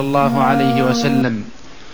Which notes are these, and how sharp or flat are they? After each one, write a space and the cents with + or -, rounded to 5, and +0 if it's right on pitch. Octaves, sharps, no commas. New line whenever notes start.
A#3 +10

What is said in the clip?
الله عليه وسلم.